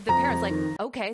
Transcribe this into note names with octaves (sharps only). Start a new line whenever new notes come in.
F2 A#5
F2
D#3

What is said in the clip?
the, the parent's like, okay,